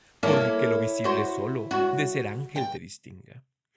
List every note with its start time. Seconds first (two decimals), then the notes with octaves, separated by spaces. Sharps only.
0.23 A#3 E4 A4 C#5
1.04 F#4 C5
1.71 F#4
2.56 G5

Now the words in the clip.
porque lo visible solo de ser ángel te distinga.